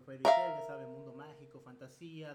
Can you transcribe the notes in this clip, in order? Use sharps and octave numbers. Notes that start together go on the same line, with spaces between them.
A#4 E5 F5